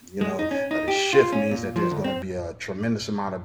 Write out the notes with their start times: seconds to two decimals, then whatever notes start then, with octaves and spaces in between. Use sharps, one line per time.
0.21 G#3
0.39 D#4
0.51 C#4
0.71 D#4
0.88 G4
1.13 F4
1.32 C#4
1.51 A#2
1.76 F3
1.91 D2
2.04 C4